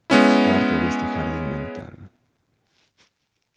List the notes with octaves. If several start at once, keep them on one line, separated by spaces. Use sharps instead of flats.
G#3 B3 C#4 E4